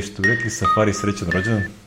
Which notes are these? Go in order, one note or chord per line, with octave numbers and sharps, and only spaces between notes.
A#6
D#6
A6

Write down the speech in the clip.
što bi rekli, Safari srećan rođendan,